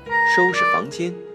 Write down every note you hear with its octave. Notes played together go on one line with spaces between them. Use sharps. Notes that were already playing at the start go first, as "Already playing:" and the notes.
A#5
D5